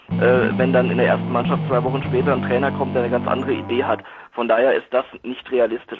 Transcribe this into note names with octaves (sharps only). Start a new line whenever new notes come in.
A2 F3
G3
A3
G3
F3
F3
D#3
D#3
D3
G2 D3 D#3
F3
G3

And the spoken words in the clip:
äh, wenn dann in der ersten Mannschaft zwei Wochen später ein Trainer kommt, der eine ganz andere Idee hat. Von daher ist das nicht realistisch.